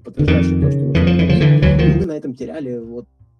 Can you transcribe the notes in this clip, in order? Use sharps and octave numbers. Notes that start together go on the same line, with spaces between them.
D3
F2 D#3
C#3
F2 E3
F3
E3
C#3 F3
D3 E3
D2 E3 F#3
D#3 F3